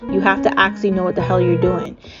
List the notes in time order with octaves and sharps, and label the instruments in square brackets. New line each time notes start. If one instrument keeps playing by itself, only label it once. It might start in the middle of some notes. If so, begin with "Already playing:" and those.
Already playing: [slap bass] A#3 [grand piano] A#4 B4
[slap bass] C#4
C#4
G#3
G#3
[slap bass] B2 [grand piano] B4
[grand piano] A#4
[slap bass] G#3
[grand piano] A4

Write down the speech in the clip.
You have to actually know what the hell you're doing.